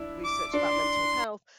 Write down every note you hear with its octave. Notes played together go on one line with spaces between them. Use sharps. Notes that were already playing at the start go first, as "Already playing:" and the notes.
Already playing: D4 E4
D6
D4 C6